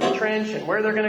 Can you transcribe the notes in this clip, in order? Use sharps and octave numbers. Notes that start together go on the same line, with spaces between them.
D#2 C4 F#4 G#4 E5 C6